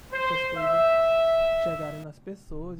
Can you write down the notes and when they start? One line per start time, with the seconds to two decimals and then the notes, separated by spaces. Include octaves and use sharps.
0.13 C5
0.57 E5